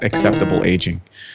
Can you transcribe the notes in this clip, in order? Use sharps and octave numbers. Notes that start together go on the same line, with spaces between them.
E3
G3
G#2
D#3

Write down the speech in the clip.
acceptable aging